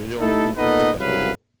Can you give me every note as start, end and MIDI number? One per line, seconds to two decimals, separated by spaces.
0.21 0.48 57
0.21 0.48 63
0.21 0.48 64
0.21 0.48 67
0.21 0.48 69
0.57 0.89 46
0.57 0.89 59
0.57 0.89 63
0.57 0.89 69
0.57 0.89 71
0.57 0.89 75
0.98 1.31 36
0.98 1.31 42
0.98 1.31 49
0.98 1.31 54
0.98 1.31 71
0.98 1.31 77